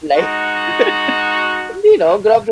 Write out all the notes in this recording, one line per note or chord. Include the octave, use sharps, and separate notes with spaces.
G#3 D#4 F#4